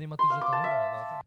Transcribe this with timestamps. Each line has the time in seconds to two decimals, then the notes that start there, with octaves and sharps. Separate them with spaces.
0.19 C6
0.30 F5
0.41 D6
0.53 A5
0.64 E5